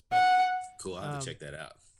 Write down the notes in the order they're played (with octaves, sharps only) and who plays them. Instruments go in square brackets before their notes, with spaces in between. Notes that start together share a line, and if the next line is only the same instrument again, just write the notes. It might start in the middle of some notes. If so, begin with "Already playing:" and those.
[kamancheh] F#5